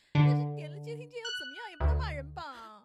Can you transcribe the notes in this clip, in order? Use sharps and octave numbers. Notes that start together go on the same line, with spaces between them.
D3
F#6
D2